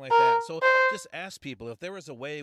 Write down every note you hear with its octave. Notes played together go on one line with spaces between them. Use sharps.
A#4
C5